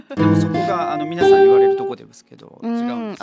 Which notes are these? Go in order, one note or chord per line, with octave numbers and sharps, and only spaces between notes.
G#2 E3
F4
G4 G5